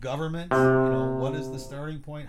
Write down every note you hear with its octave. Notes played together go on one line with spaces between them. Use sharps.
C3